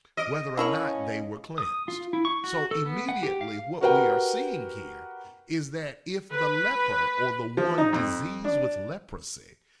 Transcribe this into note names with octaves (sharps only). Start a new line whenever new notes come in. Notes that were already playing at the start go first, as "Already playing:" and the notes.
D#5 F6 D7
C#4 E4 A#4 C#5 F5 A5 B5
D#6
F4
E4
C#6
F#4
A4
B3
F#5
G4
F5
F#4 G4 A#4 B4 F#5 G5
B4
F3
D#4
F2
D4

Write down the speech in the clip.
whether or not they were cleansed. So, immediately, what we are seeing here is that if the leper or the one diseased with leprosy